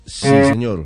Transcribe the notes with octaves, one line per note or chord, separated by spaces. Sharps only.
C#3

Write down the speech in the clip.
Sí, señor.